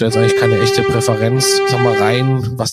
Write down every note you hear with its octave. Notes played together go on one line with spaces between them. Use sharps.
G4
G4